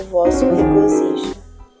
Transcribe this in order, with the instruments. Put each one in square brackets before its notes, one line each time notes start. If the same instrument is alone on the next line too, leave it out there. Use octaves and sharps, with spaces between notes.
[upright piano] D#4 [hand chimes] F#4 C#5 F#5
[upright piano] C#4
C4
F3
[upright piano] D#3 [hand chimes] D#4 G#4 D#5 G#5
[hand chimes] C#4 F#4 A#4